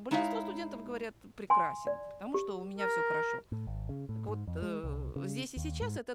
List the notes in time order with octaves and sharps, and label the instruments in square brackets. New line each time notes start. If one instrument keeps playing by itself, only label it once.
[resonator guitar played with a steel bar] G#3 D#4 E4 C#5 E5 F5
[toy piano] G#5 C6
D5
G4
[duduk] A#4
[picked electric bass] A2
G#1
C#3
A2
G#2
F2
G#3
C2
C#3
D#2
G#2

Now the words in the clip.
Большинство студентов говорят прекрасен, потому что у меня все хорошо. Так вот, э, здесь и сейчас это